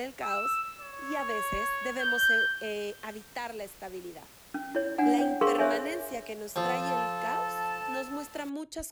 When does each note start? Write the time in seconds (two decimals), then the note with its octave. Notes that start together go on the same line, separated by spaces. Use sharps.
0.23 E6
0.81 C#5
2.00 G6
4.54 C#4
4.75 E4 C#5
4.98 D4 F#5 G#5
5.19 C#5 G5
5.41 G#4 A#4 F5 C6 C#6 E6
5.58 C5 C#5 E5 G#5
6.56 F3 A4 A5